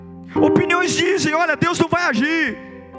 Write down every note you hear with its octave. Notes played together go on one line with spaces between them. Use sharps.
D#4 G4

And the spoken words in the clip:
Opiniões dizem: olha, Deus não vai agir.